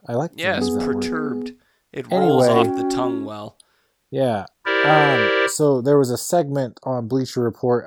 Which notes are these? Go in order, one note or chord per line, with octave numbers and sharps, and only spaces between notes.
B3 G#4
F4 D#5 G5
C#4 F#4 G5
E4 G4 A#4 C5 D5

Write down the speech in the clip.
I like to yes use that word. perturbed it rolls Anyway. off the tongue well Yeah. Um. So there was a segment on Bleacher Report.